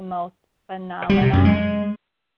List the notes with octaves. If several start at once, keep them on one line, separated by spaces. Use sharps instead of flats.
G3
C3
F#2
G#3